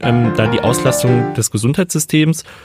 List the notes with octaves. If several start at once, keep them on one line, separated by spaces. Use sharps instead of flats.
D2 F5
D3 F3 C5
D2 A#4
D3 F3 C5
D2 D5
D3 F3 G4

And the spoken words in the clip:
ähm, da die Auslastung des Gesundheitssystems.